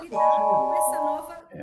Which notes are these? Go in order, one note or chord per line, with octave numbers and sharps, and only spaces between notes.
D5 D#5 G#5 A5 B5 C#6